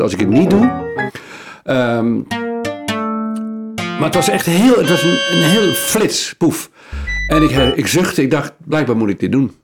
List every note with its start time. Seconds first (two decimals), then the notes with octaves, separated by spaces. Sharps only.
0.18 A#2 F#3
0.32 G3 E5 E7
0.45 G2 A#2 F#3 G#3 B3 C#4
0.60 E2 C#4 F#5 D6 A#6
0.79 A#4
0.96 C3 G#3 G#5 G#6 B6
2.31 A#3
2.65 D4
2.88 A3
3.78 F3
4.13 C4
4.84 C#5 G6
6.92 C#2
7.07 G1 B6
7.32 D5 D6
7.56 C#2 G4 A4 F5 F#7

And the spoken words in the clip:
Als ik het niet doe. Um, maar het was echt heel, het was een, een heel flits, poef. En ik, ik zuchtte, ik dacht, blijkbaar moet ik dit doen.